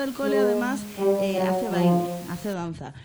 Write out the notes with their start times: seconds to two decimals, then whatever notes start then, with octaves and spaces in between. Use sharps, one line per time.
0.23 G#3
0.96 G3
1.33 F#3
1.70 F3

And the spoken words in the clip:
del cole además eh, hace baile, hace danza.